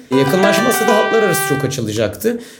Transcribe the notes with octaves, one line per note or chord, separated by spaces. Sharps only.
G4 B4
F#5
E4
D5
F#5
B4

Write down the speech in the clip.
E, yakınlaşmazsa da hatlar arası çok açılacaktı.